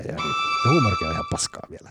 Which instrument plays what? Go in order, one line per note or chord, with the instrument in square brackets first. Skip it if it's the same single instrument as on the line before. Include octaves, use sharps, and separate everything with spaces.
[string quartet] D6 E6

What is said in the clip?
Ja niin kuin, se huumorikin on ihan paskaa vielä.